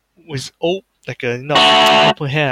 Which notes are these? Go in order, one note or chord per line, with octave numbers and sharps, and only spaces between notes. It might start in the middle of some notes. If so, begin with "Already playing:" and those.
A3 F#4